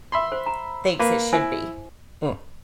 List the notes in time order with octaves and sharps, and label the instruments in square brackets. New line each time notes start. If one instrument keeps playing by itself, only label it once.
[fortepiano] E5 B5 C6
[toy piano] C5
A#5
[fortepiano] A#3 B4
[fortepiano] E4 [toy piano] C5 E5 G#5